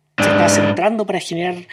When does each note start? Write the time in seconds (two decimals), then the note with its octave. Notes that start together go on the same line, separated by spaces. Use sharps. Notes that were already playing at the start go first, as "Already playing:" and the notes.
0.20 G#2 D4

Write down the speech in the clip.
se está centrando para generar